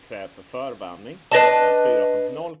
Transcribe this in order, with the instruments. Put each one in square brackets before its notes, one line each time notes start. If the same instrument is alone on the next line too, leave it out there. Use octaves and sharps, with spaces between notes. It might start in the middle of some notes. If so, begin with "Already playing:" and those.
[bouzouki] D4 B4 D#5 A5